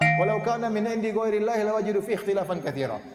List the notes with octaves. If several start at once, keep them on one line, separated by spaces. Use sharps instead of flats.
D#3 F5 A#6 C7 D7